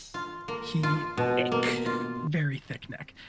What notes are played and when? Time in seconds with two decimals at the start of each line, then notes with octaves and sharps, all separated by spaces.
0.14 F4
0.48 A#3
0.83 F4
1.17 B2
1.52 A#3
1.86 F4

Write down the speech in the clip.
He, Thick. very thick neck.